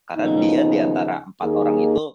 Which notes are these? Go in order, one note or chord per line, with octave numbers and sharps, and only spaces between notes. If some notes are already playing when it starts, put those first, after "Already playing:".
D#2 C#3 F3 B3 D#4
D#2 D#3 A#3 D#4 G#4